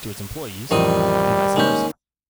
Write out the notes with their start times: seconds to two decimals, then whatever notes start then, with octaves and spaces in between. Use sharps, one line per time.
0.71 A1 F2 D#3 G3 C4 D#6
1.56 D#3 G#3 A#3 C#4 G6